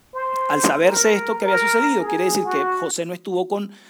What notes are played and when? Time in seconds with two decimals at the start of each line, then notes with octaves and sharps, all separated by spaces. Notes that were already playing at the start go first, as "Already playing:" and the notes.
0.14 C5
0.85 A#4
1.43 A#4
1.98 G#4
2.44 F#4